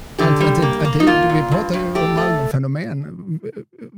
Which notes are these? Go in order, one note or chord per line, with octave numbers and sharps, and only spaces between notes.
D3 G4
G3
A#3
A#3
D#4
A#3 F4
A#2
G2
G2
A3 G4
A3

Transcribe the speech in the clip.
Alternativt Adu. Vi pratar ju om Malmöfenomen.